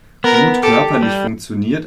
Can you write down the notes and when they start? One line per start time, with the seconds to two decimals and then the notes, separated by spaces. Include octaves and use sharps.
0.24 B3 A#4
0.63 G4 A4
1.03 G3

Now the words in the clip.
gut körperlich funktioniert.